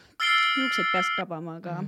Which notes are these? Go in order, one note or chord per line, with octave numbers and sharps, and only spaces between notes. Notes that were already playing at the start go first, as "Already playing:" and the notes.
E6 F6 A6 C7 D7 G7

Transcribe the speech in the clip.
juukseid peast krabama, aga mm.